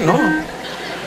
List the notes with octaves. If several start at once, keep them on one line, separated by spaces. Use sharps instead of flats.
F#4
E3
D#4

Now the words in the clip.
No.